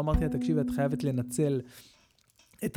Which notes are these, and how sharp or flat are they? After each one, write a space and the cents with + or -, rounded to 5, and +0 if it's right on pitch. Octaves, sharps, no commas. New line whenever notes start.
B3 +5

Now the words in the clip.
אמרתי לה, תקשיבי, את חייבת לנצל את